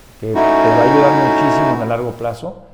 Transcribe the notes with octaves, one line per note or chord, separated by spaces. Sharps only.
A3 C#4 D#4 E4 F#4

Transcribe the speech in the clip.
que te va a ayudar muchísimo en el largo plazo.